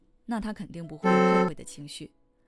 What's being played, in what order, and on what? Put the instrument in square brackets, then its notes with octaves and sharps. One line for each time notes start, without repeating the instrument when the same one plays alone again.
[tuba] F#3 [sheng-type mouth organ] C4 A4